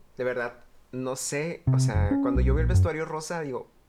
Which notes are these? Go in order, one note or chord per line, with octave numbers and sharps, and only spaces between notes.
C3
F1
C#4
B1
A#1
F#2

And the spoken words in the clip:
De verdad, no sé, o sea, cuando yo veo el vestuario rosa, digo,